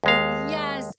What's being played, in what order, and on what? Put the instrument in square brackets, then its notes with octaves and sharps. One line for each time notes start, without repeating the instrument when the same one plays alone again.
[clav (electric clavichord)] D#2 G#3 F5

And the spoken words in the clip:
Oh, yes,